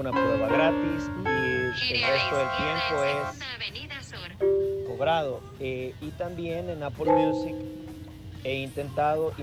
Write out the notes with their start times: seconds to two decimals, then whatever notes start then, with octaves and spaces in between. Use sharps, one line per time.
0.12 C#4 C5 B5
0.48 D4 A#4 C5 C#5
1.25 A4 G#6
2.03 C5 E5 F5 G5 C#6
4.41 F4 G4 D5
7.05 D#4 B4 C5 G#5 A5